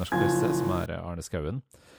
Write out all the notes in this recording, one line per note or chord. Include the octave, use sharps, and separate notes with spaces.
F#1 F3 F4 G#5 G#6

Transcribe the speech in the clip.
norsk presse, som er Arne Skauen,